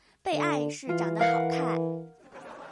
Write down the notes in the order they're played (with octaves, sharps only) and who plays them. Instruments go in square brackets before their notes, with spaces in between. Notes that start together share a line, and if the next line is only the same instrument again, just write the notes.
[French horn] D3
[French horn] E3 [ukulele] F4
[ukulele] A#4 F5 F#5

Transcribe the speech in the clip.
被爱是长得好看。”